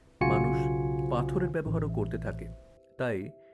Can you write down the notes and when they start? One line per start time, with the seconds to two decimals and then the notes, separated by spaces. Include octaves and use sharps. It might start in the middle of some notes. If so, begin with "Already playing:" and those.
0.21 B1 C#3 F4 F#4 G#5 C#7
1.66 A1